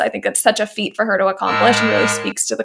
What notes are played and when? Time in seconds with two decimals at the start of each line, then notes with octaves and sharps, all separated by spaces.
1.46 A2 G#3 A#4 A5 E6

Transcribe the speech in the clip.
I think that's such a feat for her to accomplish and really speaks to the